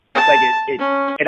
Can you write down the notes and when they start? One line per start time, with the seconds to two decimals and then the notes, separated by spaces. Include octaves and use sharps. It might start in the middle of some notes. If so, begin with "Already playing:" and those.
0.15 A5
0.79 C#4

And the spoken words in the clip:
like it it and